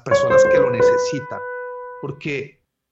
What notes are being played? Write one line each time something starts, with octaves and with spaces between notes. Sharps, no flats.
C#5
C5
C5
B4
B4